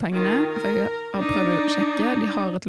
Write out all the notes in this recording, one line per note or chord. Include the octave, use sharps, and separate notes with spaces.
D#3 F4
A#4
D4 D#4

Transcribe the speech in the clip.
pengene, for jeg har prøvd å sjekke. De har et